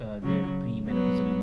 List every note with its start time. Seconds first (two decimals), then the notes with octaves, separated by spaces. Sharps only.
0.22 C#3 F#3
0.88 F#3 B3